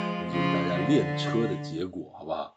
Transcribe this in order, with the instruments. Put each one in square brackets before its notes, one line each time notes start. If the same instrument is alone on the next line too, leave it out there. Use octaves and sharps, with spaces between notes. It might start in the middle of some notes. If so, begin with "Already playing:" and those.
Already playing: [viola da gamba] F3 G#3
C#3 F3
D3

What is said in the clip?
那就是大家练车的结果，好不好？